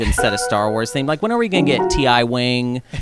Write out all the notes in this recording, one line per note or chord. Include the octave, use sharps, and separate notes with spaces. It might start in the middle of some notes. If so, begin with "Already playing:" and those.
B4 F#5 F6 F#6
D3 F#3 C#4 E4
F4 F#4 A#5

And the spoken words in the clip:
instead of Star Wars themed? Like, when are we gonna get TI Wing